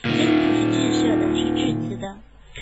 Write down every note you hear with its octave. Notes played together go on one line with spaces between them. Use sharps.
A#2 D#3